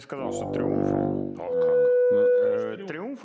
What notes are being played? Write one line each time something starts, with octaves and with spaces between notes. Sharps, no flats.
G1
B4